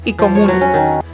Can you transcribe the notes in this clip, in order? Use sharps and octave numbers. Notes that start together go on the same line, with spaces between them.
F3
C#5
F#3
C#4
D#3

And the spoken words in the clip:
y comunes.